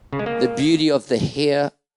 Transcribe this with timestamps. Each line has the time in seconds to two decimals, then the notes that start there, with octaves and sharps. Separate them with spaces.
0.13 C#3
0.19 G#3
0.26 A#3